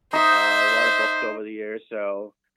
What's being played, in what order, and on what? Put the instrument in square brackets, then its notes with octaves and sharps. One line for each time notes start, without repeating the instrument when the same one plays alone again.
[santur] D#4 D#6 [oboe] C5 [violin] E5